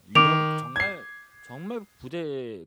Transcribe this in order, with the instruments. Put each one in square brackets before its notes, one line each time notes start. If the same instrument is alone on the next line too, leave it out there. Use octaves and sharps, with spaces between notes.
[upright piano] D#3 [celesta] D6 D7 F7
[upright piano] G#6 C7